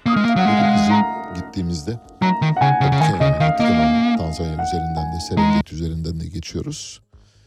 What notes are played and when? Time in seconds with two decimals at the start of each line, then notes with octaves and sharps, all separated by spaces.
0.06 A#3 D#6
0.13 F6
0.17 G#3
0.25 A#3
0.29 F5
0.36 F#3 F#5
0.46 G#3
0.58 F5
0.64 F#5
0.91 A#5
2.22 F#3 A#5
2.42 D#3
2.57 F#5
2.61 C#3 G#5
2.81 C#3
2.92 C#3
3.00 D#3 G#5
3.20 C#3 D#5
3.40 D#3 F5
3.59 A#3 D#5
3.79 F5
4.59 F#5
4.97 G#5
5.37 G#3 A#5